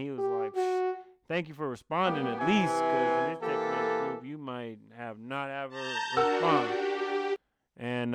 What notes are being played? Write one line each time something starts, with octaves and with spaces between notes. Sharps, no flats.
G4
F#4
G3 A#3 B3 G4
C3 E3 G#5
E3 A#3 G4 A4
A5 A#5 G6
D4 F#4 A#4 F#5 E6
G4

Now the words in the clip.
he was like, thank you for responding at least, because in this text message group, you might have not have a response. And